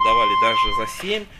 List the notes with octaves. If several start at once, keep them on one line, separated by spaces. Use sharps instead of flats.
C6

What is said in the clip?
давали даже за 7,